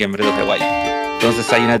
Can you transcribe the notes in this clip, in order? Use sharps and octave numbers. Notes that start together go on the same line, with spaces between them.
C#4 G4 D#5 C6
D4 F5
A4 D6
F4
G#4 F#5 A#5 E6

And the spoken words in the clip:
en Breath of the Wild. Entonces hay una